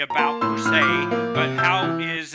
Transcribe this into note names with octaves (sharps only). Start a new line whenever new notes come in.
A#5
A#3 A5 C6
A2 C6 E6
A2 F6
G6
D6 F6
F3
A#3
C3
C3 E6 G6
E3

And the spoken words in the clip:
about per se, but how is